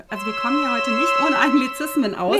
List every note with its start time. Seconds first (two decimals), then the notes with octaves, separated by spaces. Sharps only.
0.13 C#5 C6 E6 B6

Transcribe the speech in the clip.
Also wir kommen ja heute nicht ohne Anglizismen aus.